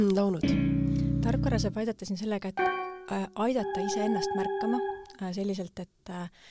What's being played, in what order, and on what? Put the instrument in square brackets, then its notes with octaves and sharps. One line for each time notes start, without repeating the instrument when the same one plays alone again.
[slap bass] B1 D#3 G#3 C#4
[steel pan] F#4 G5
[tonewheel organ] G4 G#5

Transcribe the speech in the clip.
loonud? tarkvara saab aidata siin sellega, et äh, aidata iseennast märkama äh, selliselt, et äh,